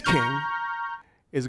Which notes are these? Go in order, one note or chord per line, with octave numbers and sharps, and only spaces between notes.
A#5 C#6 F6 G6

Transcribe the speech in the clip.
king is